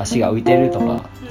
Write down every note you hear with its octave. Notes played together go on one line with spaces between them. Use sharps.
A#3
F4 C5
A#3